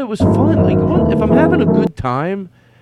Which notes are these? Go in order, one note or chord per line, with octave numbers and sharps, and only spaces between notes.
G#1 G#2 F#3 A3 E4
G#1 F#2 D#3 F#3
E1 D#2 D#3 A3 E4
F#2 E3 B3 E4 G#4
D#3 F#3 A3 C#4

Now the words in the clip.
It was fun. Like if I'm having a good time,